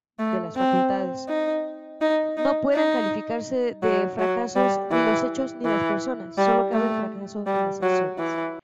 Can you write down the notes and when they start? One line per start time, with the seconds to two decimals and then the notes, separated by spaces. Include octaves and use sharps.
0.19 A3
0.56 C4
1.29 D#4
2.01 D#4
2.37 D#4
2.74 D#4
3.83 F#3
4.19 F#3
4.56 G3
4.92 E3
5.65 E3
6.38 G3
6.73 A3
7.46 G3
7.83 F#3
8.19 E3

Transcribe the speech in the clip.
de las facultades. No pueden calificarse de fracasos ni los hechos ni las personas, solo cabe el fracaso en las acciones.